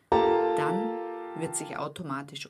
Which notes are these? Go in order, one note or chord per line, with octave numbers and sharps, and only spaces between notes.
A#3 F4 G4 A4 A5 A#5